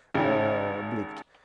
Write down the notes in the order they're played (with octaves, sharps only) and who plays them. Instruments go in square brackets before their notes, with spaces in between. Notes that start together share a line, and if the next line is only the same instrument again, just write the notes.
[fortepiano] G#1 C#3 G4